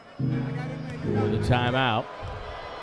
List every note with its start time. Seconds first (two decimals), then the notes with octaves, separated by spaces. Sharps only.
0.19 C3 D#3 A#3
1.03 G#2 D#3 A#3 F4 G#4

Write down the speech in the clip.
for the timeout.